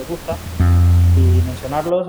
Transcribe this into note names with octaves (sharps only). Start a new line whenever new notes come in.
F2